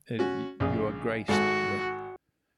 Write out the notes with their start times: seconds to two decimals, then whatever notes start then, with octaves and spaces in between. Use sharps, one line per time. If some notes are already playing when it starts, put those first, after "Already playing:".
0.19 C#4 F#4
0.60 A#1 C#3 D#6
1.28 G#1 G#2 F#4 A4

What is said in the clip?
It, you are graced with